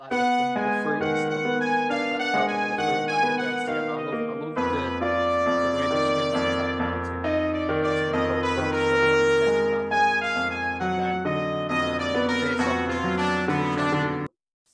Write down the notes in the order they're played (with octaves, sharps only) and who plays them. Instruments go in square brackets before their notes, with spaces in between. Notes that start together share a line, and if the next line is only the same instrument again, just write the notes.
[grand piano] B3 [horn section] F#5
[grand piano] G#3 [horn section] G#5
[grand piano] D#3 [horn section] F#5
[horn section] F#5
[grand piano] B3
[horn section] G#5
[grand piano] D4 [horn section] F5
[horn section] F#5
[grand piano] G#3
[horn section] G#5
[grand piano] D#3 [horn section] F#5
[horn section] G#5
[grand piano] B3
[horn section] F#5
[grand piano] D#3 [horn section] F5
[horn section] D#5
[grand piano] A#3
[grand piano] F2 [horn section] B4
[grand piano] F4 [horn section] D5
[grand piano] F2
D#3
F2
F2
[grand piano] D#4 [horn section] D#5
[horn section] D5
[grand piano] D#3
[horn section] D5
[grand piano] F2 [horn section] D#5
[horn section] B4
[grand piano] D#3
[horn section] A#4
[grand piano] D#3
G#3
[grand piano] G#3 [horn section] G#5
[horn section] F5
[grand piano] F2
[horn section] G#5
[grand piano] F#3 [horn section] F#5
[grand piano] D3 [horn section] D#5
[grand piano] F2 [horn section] D#5
[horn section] D5
[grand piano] B3
[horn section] A#4
[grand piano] F2 [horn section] F#4
[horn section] F4
[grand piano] F#3
[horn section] D4
[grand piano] D3 [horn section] B3
[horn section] D4
[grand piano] D3